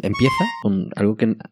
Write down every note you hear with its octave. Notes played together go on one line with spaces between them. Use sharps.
C#6
C6
A#5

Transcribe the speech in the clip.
empieza con algo que